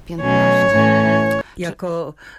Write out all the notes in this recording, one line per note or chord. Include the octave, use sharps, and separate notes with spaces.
B2 F#3 A3 C#4 C#5
A2 E3 A3 C#4